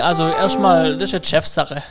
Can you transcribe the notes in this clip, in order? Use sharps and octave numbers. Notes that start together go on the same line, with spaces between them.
G4
G4
A4
C4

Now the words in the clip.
also erstmal, das ist jetzt Chefsache.